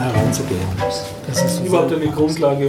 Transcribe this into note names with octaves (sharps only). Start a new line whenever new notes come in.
D#3 C4 C#5 E5 A5 D6
B4 C#5 D5 G5 B5
F3 C5 C#5 A#5